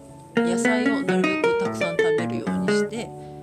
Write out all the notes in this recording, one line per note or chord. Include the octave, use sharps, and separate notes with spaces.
A#3
B3
C#4
F#3
D#4
A#4
A2
D5
A4
A#2
F#2
G#3